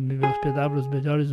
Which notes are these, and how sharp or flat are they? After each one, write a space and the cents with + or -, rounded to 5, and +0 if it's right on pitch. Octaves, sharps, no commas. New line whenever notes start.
G#4 +0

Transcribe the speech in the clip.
me hospedava nos melhores